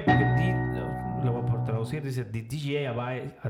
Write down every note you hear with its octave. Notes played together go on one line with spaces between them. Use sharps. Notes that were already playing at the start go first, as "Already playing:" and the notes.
B1 F#5 A#6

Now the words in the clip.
Porque lo voy a traducir. Dice: The Avi-